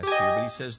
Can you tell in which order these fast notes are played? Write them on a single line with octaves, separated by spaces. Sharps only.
G4 G#5 D#5